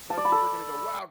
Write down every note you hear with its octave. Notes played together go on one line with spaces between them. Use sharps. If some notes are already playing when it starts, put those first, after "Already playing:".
A5
D5
B5
A4